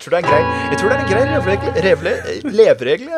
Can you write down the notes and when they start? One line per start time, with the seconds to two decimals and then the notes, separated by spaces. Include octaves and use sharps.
0.24 F2 A#2 C#4 G4 B4